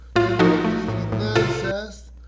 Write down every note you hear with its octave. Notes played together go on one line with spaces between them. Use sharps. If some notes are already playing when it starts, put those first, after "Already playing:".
A2 F4
F3 D#4 F#4
A3
A2
A2
C3 F4 A4